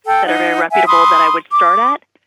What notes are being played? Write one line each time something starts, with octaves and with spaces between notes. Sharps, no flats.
A4 G5
D#4 F#5
E5 F#5 G#5
B5 C6 D#6
D6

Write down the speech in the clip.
that are very reputable that I would start at.